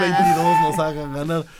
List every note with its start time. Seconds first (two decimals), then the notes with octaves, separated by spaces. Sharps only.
0.12 G5
0.38 G5
0.44 A5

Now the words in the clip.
2022 nos hagan ganar.